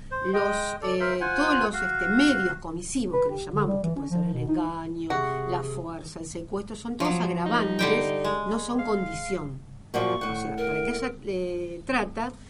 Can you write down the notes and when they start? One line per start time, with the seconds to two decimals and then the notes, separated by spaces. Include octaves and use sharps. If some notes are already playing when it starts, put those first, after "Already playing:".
0.11 C5
0.33 G#3 D#5 G5
0.82 A4 D5
1.00 A#4 C5 E5 F5
1.21 F4 C5 F#5 G#5
1.73 F#4 F5
3.13 B4
3.30 G4
3.54 D3
3.68 G3
3.83 E3
3.96 C#4
4.10 F3
4.33 B2
4.49 D#4
5.10 C3 F#4 G#4 C#6
7.00 F3 F#3
7.46 D#4
7.79 D3 G3 G5
8.24 G#3
8.79 F5
9.94 F#2 A#2 F3 C#6
10.21 A2 F#5
10.58 A#4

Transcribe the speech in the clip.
los eh, todos los este, medios comisivos que le llamamos, que puede ser el engaño, la fuerza, el secuestro, son todos agravantes, no son condición. O sea, para que haya eh, trata,